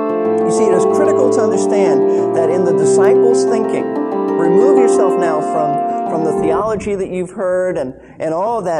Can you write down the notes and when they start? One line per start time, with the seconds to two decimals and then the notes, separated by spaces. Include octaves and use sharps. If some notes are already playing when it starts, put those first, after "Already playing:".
Already playing: A3 D4 A4 C5
0.09 F3
0.25 A2
0.41 A2
0.57 A3
0.73 G3
0.90 A2
1.05 A2
1.22 D4
1.37 A#3
1.53 G3
1.69 A#4
1.86 E4
2.02 F3
2.18 A#2
2.34 G4
2.50 C4
2.67 G3
2.82 C3
2.99 F4
3.15 C4
3.31 C4
3.47 A3
3.64 A#4
3.80 E4
3.95 D4
4.11 G3
4.28 A#4
4.44 G4
4.60 F4
4.77 C4
4.93 C4
5.09 C5
5.24 F4
5.41 A#3
5.57 F5
5.73 A#4
5.90 A#3
6.06 G3
6.21 A4
6.37 F4